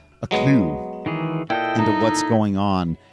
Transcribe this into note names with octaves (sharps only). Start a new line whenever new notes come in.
F#3 G#3 B3
D#3 E3 G#4
A#2 E4 A4 D#5 G5
D#4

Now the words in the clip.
a clue into what's going on